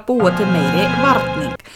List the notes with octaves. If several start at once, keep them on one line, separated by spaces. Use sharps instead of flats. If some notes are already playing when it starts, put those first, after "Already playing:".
D2 B2 F3 B3 C4 C5 G#5 F6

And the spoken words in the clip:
að búa til meiri varning.